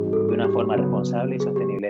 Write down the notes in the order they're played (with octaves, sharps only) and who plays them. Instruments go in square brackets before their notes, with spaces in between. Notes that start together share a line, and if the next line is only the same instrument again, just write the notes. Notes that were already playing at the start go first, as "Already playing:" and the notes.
Already playing: [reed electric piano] G#2 E3 G3 C4 D#4 [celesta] F#4 G#4
[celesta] A4
G#4
G4
G4
[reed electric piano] C#3 F#3 B3
[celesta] G#4
G4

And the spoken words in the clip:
de una forma responsable y sostenible.